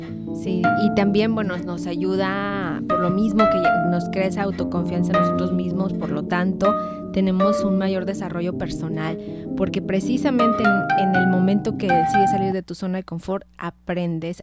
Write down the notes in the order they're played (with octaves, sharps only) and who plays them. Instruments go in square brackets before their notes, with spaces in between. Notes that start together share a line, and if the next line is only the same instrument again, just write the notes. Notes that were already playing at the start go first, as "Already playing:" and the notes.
Already playing: [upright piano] E3
A2
E3
A3
[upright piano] B1 [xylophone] F5 F6
[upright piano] A3
E3
A2
F3
D4
D4
D4
C3
D4
C3
A#3
[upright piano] F3 [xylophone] D#5 D#6
[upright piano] D4
D4
[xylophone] E5 E6
[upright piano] C3
[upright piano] A3 [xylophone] F5 F6
[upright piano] F3
A3
F3
F2
F2
F3
F3
[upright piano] F3 [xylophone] D#5 D#6
[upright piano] F2
F2
F3
A3
F#3
A3
F#3
[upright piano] D4 [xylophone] D#5 D#6
[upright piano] D4
F#3
D4
[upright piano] A3 [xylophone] D5 D6
[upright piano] F#3
F#3
A3
D#3
A3
C3
D#3
G#3
G#3
E3
C4
E3
G#3
G2
C4
[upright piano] G#3 [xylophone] D#5 D#6
[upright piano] C3
[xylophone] F5 F6
[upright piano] D#3
[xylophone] G5 G6
[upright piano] G#3
[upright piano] C2 [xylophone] F#5 F#6
[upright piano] D#3
D#3
C2
[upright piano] D#2 [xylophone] G5 G6
[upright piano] E1
[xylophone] G5 G6
[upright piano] E1